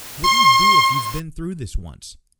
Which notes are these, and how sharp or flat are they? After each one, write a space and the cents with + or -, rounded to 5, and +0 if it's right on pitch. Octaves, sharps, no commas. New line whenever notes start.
C6 +30